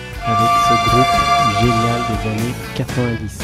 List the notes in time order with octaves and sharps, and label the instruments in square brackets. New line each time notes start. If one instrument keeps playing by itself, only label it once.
[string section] F5 D6